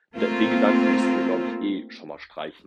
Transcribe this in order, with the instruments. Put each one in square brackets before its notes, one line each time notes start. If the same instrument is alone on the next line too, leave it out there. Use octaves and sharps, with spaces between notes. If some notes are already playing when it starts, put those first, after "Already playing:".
[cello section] A3 A#3 C4 F4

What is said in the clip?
den Gedanken müssten wir, glaube ich, eh schon mal streichen.